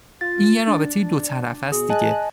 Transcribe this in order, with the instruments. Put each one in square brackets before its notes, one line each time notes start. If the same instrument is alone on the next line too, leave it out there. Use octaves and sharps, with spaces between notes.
[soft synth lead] F4 [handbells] A6
[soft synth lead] D4
[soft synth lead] B2 [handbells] G#4
[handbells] D#5 G#5 A5 [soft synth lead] F#6